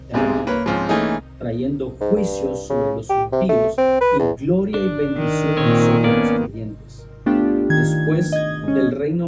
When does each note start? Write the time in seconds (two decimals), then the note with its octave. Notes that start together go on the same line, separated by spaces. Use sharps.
0.14 B1 G#2 C3 G#3
0.47 A#3 B4 C#5
0.66 G#2 F3 C4 C#4
0.89 E3 A3 A#3 C#4 D#4 G#4
2.01 G#2
2.16 G2
2.70 C#3
3.10 G4
3.32 C3
3.49 A3
3.78 C4
4.01 B4
4.19 E2
4.74 D4
5.17 D#3
5.57 A#2 C4 C#5
6.04 A#3 B3 C#4 D5
7.26 A3 B3 D4 F4 G4
7.70 D#3 G#6
8.32 D#5 G#6
8.63 G#2 C#4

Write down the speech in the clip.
terrenal, trayendo juicios sobre los impíos y gloria y bendición sobre los creyentes. Después del reino